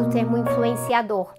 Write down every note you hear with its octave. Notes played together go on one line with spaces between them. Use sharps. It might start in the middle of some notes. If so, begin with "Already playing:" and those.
Already playing: B2 A#3 D#5
C#5